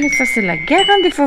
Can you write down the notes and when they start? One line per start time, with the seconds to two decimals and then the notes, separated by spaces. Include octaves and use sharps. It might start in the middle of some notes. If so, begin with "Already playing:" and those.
0.02 C#7
0.13 C7
0.78 F#7